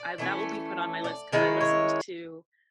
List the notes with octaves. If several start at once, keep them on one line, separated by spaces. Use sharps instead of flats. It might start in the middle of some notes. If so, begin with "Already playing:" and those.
Already playing: D5
E3 A3 C#4
D5
D#3 G#3 C#4 E4
C#5